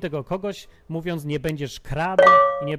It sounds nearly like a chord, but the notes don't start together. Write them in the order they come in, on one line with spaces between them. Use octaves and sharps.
C#5 F5 D6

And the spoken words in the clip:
tego kogoś, mówiąc: Nie będziesz kradł i nie